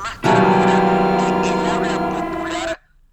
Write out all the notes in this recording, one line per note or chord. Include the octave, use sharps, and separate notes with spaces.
D#2 F#3 G3 A#3 B3 E4 F4 F6